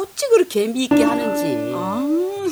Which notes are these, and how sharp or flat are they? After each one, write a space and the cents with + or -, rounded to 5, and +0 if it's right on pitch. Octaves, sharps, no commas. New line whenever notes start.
D4 -10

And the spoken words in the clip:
어찌 그렇게 미있게 하는지. 아우,